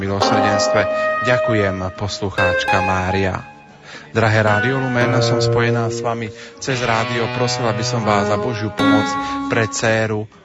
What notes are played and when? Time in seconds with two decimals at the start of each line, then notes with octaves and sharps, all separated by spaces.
0.21 A3 C4 C#4 D#5
2.38 C5
2.68 G#5
4.47 B3
5.01 A#2
6.70 B2 B3
7.99 G#3
8.79 C#4